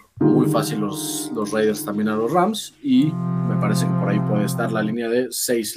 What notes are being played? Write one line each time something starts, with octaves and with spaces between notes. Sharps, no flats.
D3 D#3 G3 F4 G#4
C3 F3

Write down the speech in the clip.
muy fácil los, los Raiders también a los Rams. Y me parece que por ahí puede estar la línea de 6.